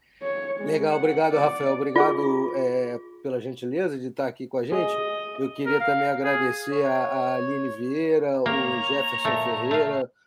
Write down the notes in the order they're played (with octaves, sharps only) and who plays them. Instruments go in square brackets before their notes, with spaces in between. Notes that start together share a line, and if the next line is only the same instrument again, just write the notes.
[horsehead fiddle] C#5
G#3
F#5
D5
[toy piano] F4 G#4
[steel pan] G#4 [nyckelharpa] D#5
[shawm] A#4
F5
G#4
[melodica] C#5
[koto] A#3 [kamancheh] C#5 A#5
[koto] A#2 A3
A3 F5